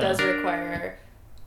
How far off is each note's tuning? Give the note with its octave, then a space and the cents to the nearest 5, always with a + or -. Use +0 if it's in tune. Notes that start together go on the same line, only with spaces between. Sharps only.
D4 +0 A#4 +0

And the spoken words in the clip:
does require